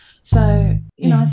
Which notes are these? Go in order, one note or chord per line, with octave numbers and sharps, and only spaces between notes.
G#1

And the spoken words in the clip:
So, you know, I Mm.